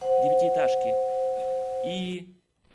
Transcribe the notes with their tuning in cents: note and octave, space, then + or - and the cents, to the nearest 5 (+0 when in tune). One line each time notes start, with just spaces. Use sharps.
C5 +0 F#5 +0